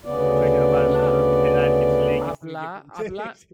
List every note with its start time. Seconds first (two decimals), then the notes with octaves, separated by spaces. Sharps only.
0.05 D2 C#3 B3 D5